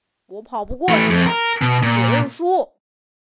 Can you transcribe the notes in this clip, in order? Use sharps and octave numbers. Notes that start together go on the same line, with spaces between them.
E3 A3
F2
A#4
B2
A#2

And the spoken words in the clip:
我跑不过你，我认输。”